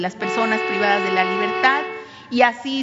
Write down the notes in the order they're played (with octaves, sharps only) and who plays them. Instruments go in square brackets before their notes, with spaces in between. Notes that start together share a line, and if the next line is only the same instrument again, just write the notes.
[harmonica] F#4 A4